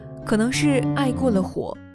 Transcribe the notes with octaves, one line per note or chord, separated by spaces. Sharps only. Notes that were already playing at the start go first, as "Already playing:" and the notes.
Already playing: D2 C3
D3
D3
G3 D4
F2 C4